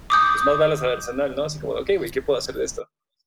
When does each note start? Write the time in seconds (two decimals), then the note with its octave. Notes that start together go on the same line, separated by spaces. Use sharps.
0.10 D6 D#6 G6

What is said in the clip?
pues más balas al arsenal, ¿no? Así como, ok, güey, ¿qué puedo hacer de esto?